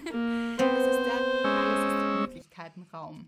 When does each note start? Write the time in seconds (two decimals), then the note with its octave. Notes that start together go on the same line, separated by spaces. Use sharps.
0.10 A#3
0.59 B3 C4 C5
1.44 G#3 C#4 E6